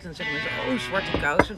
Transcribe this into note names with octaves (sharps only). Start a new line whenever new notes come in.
A3
B2
D#2 G#4